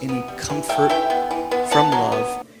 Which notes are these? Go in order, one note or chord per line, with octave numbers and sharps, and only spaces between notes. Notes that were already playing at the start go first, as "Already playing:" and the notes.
Already playing: E3
B3
G3
E3
A3 E5 G5
E3 E5 G5
B3
E3
B3
B3 F#5 A5
F#3
B3